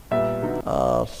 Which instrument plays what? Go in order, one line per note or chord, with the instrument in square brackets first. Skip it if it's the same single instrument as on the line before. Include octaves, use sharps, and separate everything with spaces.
[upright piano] A#2 G3 B3 [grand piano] E5
[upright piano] D3 F#3 B3 D#4